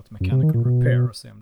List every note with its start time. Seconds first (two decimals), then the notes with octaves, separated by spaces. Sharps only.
0.21 F#2
0.32 C3
0.43 D#3
0.54 A#2
0.65 B2